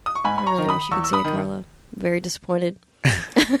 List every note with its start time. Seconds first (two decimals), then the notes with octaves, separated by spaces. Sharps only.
0.06 D#6
0.15 C#6
0.24 G#2 G#5 B5
0.38 B5
0.46 A#5 C#6
0.58 D#3
0.69 B5 D#6
0.91 E2 C#6 E6
1.04 E6
1.13 B5 D#6
1.24 D#3